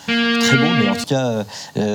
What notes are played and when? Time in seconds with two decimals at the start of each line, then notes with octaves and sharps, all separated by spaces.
0.09 A#3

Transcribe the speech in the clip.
très beau, mais en tout cas,